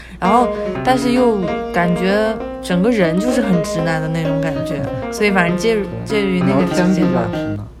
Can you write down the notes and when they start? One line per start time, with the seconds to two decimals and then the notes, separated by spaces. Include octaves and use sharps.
0.25 A#3
0.39 G#3
0.55 G#3
0.65 F#3
0.75 C3
0.86 C#3
1.02 C#3
1.16 A#3
1.42 G#3
1.48 A#3
1.82 G#3
1.96 A#3
2.09 C4
2.25 A#3
2.40 C4
2.71 C#4
3.02 D#4
3.17 D#4
3.28 C4
3.32 C#4
3.43 A#3
3.53 G#3
3.64 G#3
3.79 C4
4.25 C#4
4.56 D#4
4.70 C#4
4.87 C4
5.02 A#3
5.18 G#3
5.28 A#3
5.38 G#3
5.49 F3
6.10 C#3
6.41 C3
6.50 C#3
6.61 F3
6.71 D#3
7.02 F3
7.33 D#3